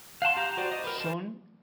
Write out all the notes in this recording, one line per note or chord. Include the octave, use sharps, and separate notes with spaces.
F5 F#5 A5 C6
G4 A#5
F#4 C5 D5
D#5
A#4 B4
C5 A5